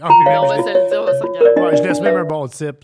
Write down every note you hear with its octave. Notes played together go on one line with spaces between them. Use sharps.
F4 A#5
C#5 F5
C#5
F4
C#5
C#5
C#5
F4
A#4 D5
D4 D#5
D4 D5
D4
B4 E5